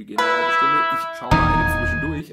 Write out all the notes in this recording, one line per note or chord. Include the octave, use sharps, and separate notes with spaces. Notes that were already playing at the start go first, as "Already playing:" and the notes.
E4 B4
D#1 E2 E3 D#4 G#5